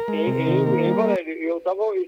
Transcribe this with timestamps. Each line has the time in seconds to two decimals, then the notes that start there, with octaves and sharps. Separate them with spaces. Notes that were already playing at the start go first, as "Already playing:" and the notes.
Already playing: A#4
0.08 G#3
0.27 C3
0.47 D#3
0.67 A#3
0.86 G3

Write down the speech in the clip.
E, e, e, Valério, eu estava